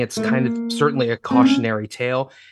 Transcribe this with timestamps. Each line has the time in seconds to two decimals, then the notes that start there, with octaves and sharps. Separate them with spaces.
0.17 A3
0.26 A#3
1.31 C4
1.43 C#4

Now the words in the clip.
It's kind of certainly a cautionary tale.